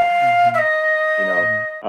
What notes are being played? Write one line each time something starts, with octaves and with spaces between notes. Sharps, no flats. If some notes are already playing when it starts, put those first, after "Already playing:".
Already playing: F5
E5
D#5